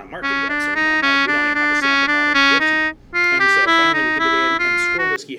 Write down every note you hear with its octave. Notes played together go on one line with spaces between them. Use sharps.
C#4
D4
D#4
C#4
D4
D4
C#4
D4
C#4
D#4
F4
G4
E4
D#4
E4
F4
F#4